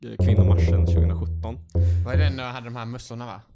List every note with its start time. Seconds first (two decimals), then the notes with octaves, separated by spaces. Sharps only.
0.19 F#2
0.29 G2
0.38 F#2
0.48 F2
0.58 E2
0.68 F2
0.78 E2
0.88 F2
0.97 E2
1.75 F2
2.13 F2